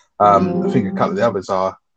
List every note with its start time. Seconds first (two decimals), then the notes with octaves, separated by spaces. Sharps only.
0.23 F3
0.34 F#3
0.44 F3
0.54 G3
0.65 G3